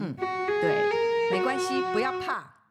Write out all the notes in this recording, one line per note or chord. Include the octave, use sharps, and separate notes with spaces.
F#4
G#4
A#4
F#4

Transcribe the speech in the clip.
嗯，对，没关系，不要怕，